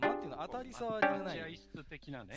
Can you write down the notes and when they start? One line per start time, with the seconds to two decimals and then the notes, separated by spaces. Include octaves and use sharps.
0.03 D4 F4 G4 G#4
1.02 G3 C#4 D4 G4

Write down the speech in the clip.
なんていうの、当たり障りがない。待合室的なね。